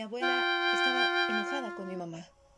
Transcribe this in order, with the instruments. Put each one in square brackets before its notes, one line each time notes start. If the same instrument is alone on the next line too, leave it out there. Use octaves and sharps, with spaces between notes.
[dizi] F4 [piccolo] G5